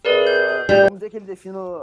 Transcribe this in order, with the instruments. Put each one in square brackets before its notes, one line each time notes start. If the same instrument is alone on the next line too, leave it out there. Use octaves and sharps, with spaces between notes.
[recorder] G#4 [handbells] A#4 B4 D5
[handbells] G6
[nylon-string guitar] G3 [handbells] G6